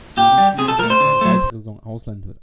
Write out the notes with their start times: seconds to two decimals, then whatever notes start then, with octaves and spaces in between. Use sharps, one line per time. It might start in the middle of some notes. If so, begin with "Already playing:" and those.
0.17 A#2 G4
0.38 G3
0.58 C3 G#4
0.68 A4
0.79 F3 A#4
0.83 A3
0.90 C5
1.00 D3
1.21 F#3 A3